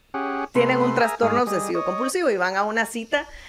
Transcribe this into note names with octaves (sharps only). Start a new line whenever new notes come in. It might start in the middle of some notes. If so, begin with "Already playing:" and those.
C#4 G4 G#4 F#5
C3 A3 B4 C6
G#4 A#4 E5 G#5 A#5
G#2 G#3 G#4 F5
G3 G#4 D#5
C#5 D#5